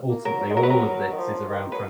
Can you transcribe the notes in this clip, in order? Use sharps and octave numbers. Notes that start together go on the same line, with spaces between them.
A#3
F#3 A#4
F#3
G#3
F#3 A#4
B4
A#4
D#3
F3
D#3
F#3 B4